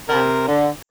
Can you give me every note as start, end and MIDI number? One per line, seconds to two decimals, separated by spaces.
0.09 0.44 48
0.09 0.44 60
0.09 0.44 70
0.48 0.69 50